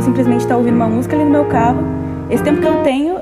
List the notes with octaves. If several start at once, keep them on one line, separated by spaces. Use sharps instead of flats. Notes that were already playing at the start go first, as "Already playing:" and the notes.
Already playing: A#2 F3
G#4
G#2 F3
A#4
G#4
F2 C3 D#3
G2 F3 G4
F4
D#4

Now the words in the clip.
simplesmente estar tá ouvindo uma música ali no meu carro. Esse tempo que eu tenho,